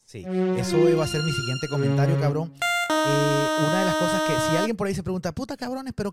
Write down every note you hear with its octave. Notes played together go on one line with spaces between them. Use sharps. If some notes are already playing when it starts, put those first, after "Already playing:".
F#3
F4
F6
C#3
F5
D#4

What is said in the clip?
Sí, eso iba a ser mi siguiente comentario, cabrón. Eh, una de las cosas que, si alguien por ahí se pregunta, puta cabrones, pero